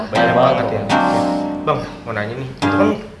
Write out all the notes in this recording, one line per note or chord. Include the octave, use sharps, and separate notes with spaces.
F3 G3 A#3 C4
F#3 G#3 A#3 C4 D4 F#4
G2 G#4 F5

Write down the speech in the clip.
banyak banget ya. Oke. Bang, mau nanya nih. Itu kan